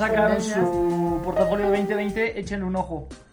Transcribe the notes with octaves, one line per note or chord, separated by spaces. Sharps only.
A3
F3
D#5
G4